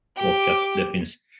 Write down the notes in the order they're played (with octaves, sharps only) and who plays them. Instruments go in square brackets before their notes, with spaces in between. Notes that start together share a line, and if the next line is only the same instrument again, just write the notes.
[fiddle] G4 D6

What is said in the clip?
och att det finns,